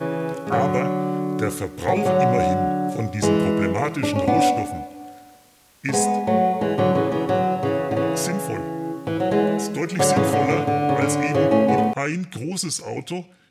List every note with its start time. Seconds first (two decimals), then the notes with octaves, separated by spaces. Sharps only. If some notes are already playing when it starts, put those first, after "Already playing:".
Already playing: C#3 E3
0.47 G#3
0.52 D3 F#3
1.88 F#3
1.96 G#3
2.05 D3 F#3
3.22 E3 G#3
4.03 D4
4.15 C#4
4.27 B3 D4
5.89 A3
5.93 G#3 B3
6.27 F#3 A3
6.61 E3 G#3
6.78 D3 F#3
6.95 C#3 E3
7.12 C#3 E3
7.29 D3 F#3
7.63 C#3 E3
7.91 D3
7.96 C#3 E3
9.07 E3
9.20 F#3
9.31 E3 G#3
9.99 D3 F#3
10.16 C#3 E3
10.33 D3
10.50 D3
10.67 D3
10.89 C#3
11.01 D3
11.34 C#3 E3
11.51 A3 C#4
11.68 G#3 B3
11.78 A3